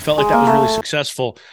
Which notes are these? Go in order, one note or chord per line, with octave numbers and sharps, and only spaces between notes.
G#3
A#3
A3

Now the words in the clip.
Felt like that was really successful.